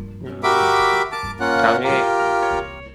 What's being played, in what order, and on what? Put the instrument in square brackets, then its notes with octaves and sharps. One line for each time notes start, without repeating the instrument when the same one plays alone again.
[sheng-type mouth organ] F#4 G4 A#4 E5 B5 D6
A5 D6
A#3 C#4 F4 F#5
F4 G4 A#4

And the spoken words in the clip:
Hmm. Cange.